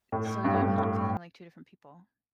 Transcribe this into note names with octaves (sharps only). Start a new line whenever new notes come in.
A2
G2
A2
G2
A2